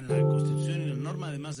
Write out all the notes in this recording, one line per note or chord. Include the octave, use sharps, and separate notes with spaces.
D3 F3 G4 A4